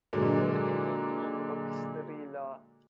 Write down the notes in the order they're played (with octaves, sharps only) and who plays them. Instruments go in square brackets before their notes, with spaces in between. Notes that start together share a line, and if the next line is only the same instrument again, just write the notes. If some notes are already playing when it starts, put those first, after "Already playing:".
[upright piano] A#2 D3 F#3 G#3 A#3